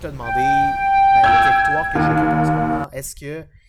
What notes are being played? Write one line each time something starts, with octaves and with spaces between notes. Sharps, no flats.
G5
E6 G#6
D#2